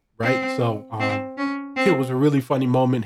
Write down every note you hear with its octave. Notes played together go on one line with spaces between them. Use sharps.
C4
C4
C#4
C4